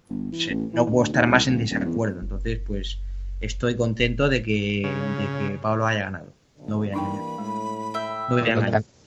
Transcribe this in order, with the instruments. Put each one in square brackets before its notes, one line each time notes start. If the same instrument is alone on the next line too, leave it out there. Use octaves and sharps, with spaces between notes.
[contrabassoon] G1
E3
A1
E3
D2
D#2
C2
D1
D#1
E2
[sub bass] F#1
F1
[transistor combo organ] C#3
[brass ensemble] B1 D3
[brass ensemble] E3 G3 A#3 [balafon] D4 D#4 G5 [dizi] B5
[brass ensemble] A2 [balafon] G#3
[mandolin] E5 G5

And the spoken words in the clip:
no puedo estar más en desacuerdo. Entonces, pues estoy contento de que, de que Pablo haya ganado. No voy a engañar. No voy a cuando, engañar.